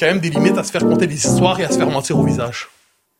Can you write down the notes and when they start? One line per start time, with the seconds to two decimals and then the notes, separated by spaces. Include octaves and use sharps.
0.35 G3 A#3 D4
0.79 A#2 G3 A#3 D#4 A4
1.24 C2 A#2 G3 C4
1.70 A#2 F#3 C4
2.14 F#2 D#3 A3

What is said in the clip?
quand même des limites à se faire conter des histoires et à se faire mentir au visage.